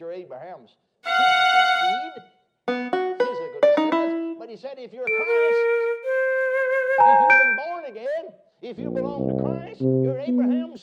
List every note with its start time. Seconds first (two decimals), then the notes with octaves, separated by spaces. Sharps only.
1.06 F5 F#5
2.68 B3
2.93 F#4
3.20 B4
3.63 D5
3.77 D#4
3.92 E4
5.07 A4 D7
5.27 A#4
6.04 C5
6.98 G#5 A#5
7.30 G6 D7
8.78 A#1
9.15 C2
9.81 C3
10.28 B3